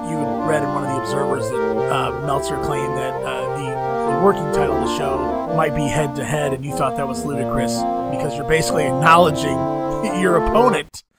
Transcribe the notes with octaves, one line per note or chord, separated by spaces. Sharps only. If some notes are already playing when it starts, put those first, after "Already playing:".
Already playing: A#3 D4
A2
G4
A2 D4 F4
G3
A2 F4 A4
G3
A2 A#4
C5
A2 G4 A#4
C3 G4 A#4
D2
D2 E4 G4
D2
A#4
D2 F4 A4
C3
G3 A#4
C5
A#4
C3 C5
G4 A#4
C3 A#4
A4
G4 A#4
A#3
C3 F4 A4
G3
D2 G4 A#4
E4 G4
A#3
D4 F4
D2 E4 G4
D4 F4
A#3
C4 E4
E3 A#3 D4
A#3
A#3
A#3
D4
E2 C4 E4
E2
C4
A#3
E2
A#2 A#3
A#3
F3 C4
A#2
A#3
A#2
F3 C4
A#2
F4
F2 C4 E4
F2
D3
D3
D3 D4 F4
E4 G4
A3
F4 A4
D3 G4 A#4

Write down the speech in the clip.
you had read in one of the observers that uh, Meltzer claimed that uh, the the working title of the show might be head to head, and you thought that was ludicrous because you're basically acknowledging your opponent